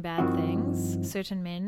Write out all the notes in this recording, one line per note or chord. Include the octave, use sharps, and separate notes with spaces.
G2 D#3 F3 C4 E4 F#4